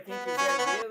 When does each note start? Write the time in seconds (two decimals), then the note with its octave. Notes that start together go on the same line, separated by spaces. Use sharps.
0.10 B3
0.26 B3
0.37 C#4
0.48 C#4
0.58 B3
0.66 C#4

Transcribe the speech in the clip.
quem quiser ver.